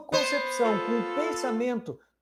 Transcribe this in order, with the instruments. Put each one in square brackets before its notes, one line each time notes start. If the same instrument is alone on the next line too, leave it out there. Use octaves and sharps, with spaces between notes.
[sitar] B3 C5
[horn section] F4 A4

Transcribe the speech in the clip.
concepção, com o pensamento,